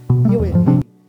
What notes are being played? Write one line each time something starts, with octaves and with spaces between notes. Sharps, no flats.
B2
G3 A3
E2
F2 G#2 F3
C3 F3 C4 D4